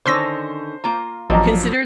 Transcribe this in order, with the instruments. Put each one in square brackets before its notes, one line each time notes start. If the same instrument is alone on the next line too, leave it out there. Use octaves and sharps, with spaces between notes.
[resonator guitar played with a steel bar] D3 D#3 C#4 [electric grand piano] C5 [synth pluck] C6 E6 A#6
[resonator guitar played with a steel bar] A#3 F4 A#5
[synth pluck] A1 [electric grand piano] G2 F3 F#3 [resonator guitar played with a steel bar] A#3 [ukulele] D5 D#5 A#5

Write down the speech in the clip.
Consider